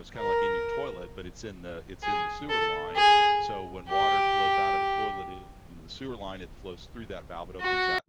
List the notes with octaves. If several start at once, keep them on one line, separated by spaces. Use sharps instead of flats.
A#4
G#4
A4
G#4
G4
F#4